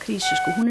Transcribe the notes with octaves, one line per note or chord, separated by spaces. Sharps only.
F#5